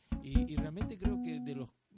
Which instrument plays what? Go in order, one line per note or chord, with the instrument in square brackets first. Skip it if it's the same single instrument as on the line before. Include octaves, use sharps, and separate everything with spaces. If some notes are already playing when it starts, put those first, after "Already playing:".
[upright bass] C#4
B3
C#4
C#4
B3